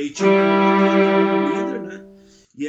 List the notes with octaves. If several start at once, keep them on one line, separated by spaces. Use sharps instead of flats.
G3 E4